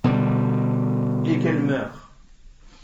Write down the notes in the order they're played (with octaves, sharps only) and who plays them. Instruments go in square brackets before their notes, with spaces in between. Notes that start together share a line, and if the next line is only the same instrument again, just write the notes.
[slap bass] B2 D3 G3